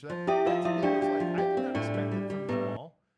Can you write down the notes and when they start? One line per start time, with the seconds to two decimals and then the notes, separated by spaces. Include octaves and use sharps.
0.10 F3
0.27 E4 G4 E5
0.46 F3 F4 F5
0.65 F3 E4 E5
0.83 D4 G4 D5
1.02 G4
1.20 F3
1.38 G4
1.57 C4
1.75 A2 D4 D5
1.94 G3
2.11 G3
2.30 G3
2.49 A2 B3 B4